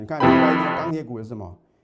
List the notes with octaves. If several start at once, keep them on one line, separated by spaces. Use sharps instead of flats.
F2 C3 E4 B4 G5 B5